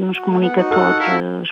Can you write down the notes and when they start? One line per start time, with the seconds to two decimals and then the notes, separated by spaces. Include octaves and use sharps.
0.14 F#4
0.30 A3
0.42 B3 F#5
0.57 D#4 F#4
0.71 A4 F#5
1.00 E4 F#4 A#4 F5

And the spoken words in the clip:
nos comunica as